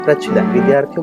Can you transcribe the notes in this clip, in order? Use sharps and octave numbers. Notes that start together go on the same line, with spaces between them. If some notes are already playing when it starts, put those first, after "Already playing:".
Already playing: F#4
F#3 A3 A4
G4
F#4
G4